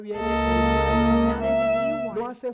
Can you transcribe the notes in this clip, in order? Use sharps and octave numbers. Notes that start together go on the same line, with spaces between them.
C#2 A#3 A4 D#5
E5